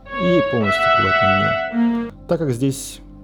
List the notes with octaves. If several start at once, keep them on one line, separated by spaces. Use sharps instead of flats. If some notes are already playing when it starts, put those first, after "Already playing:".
C#5
E5 F#5
A#3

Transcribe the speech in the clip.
и ей полностью плевать на меня, так как здесь